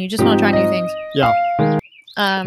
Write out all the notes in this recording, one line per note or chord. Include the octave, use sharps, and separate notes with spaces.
G#2 F3 C4 D#4 G4
D#5
F5
D#3 G#3